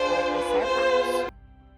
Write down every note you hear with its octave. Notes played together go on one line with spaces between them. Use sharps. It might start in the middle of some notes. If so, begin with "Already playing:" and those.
Already playing: D4 F4 G#4 C5
B4
B3 F4 G#4 C5